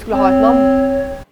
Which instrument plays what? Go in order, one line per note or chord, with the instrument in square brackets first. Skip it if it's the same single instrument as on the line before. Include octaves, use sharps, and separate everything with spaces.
[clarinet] C4 [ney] C#5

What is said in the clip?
skulle ha et navn.